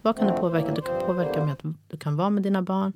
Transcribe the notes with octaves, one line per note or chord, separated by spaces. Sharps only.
F2 D3 A3 C4
A2 E3 A#3 C5
D5
E5
D5
G2 F3 C4 C5
E2 D3 G3 A#3